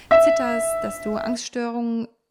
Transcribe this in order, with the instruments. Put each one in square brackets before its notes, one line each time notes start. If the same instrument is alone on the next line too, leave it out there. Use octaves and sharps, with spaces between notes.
[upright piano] E5